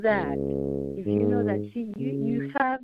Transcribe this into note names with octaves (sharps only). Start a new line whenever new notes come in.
C#2
G#2
C#3